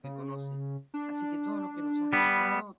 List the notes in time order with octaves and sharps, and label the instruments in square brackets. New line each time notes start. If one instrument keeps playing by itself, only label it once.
[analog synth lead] C#3
D4
[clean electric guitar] G3 B3